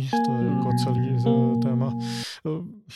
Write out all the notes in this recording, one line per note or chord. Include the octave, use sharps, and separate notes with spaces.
A#3 G#5
F#3
B2
B2
A#3